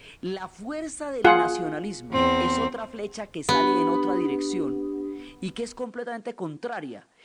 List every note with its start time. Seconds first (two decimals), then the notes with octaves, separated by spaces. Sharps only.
1.25 F4 G#4 F#5
2.11 E2 C4
3.49 B3 D4 G4